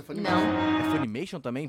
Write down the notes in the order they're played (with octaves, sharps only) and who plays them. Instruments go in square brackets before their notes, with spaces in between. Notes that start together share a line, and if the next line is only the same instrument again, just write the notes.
[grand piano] G#1 F#2 E3 C4 F#4 [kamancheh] D#4
[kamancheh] D#4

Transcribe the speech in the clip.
é Funimation. Não. É Funimation também?